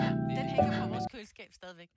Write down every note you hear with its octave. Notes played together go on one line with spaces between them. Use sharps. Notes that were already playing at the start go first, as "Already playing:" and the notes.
Already playing: D2 C3 E3 G3 E5 G5
A1 A2 F#3 D5 F#5